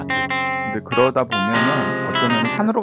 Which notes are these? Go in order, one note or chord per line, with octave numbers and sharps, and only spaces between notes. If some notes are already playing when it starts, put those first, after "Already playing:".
Already playing: F#2 C#3
C4
C4
C#4
F4
C#2 C3 F3 G#3
E4
D#4
D4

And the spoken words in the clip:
안 됩니다. 근데 그러다 보면은 어쩌면은 산으로